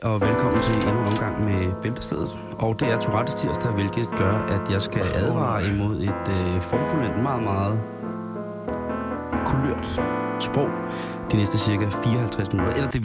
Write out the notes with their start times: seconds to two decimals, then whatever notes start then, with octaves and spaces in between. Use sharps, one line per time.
0.21 E2 C3 E3 B3 D4
0.54 A3 C4
0.86 G#2 E3 G#3 B3
1.52 G#2 E3 A3
2.17 G#2 F3
2.82 G#2 F3 G#3 B3
3.47 G#2 F3
4.12 G#2 F3 A3
4.77 G#2 F3 G#3
5.09 G#3
5.42 G#2 F3 A3
6.08 F2 E3
6.72 F2 E3 G#3 B3
7.38 A2 F3
8.03 A2 F3 A3
8.36 G#3
8.68 E2 B2 G#3 B3
8.89 A3 C4
9.11 B3 D4
9.33 E2 B2 A3 C4
9.98 A2 F3 B3 D4
10.63 A2 F3
11.28 A2 E3 D4 F4
11.44 C4 E4
11.60 D4 F4
11.77 C4 E4
11.93 A2 E3 D4 F4
12.59 E2 B2